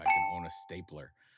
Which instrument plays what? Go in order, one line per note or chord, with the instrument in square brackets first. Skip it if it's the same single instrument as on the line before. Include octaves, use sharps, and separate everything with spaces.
[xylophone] G5 A5 C#7